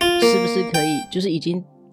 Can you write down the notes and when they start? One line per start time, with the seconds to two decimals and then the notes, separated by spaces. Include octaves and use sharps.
0.01 F4
0.22 A#3
0.74 G5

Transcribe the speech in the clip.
是不是可以？就是已经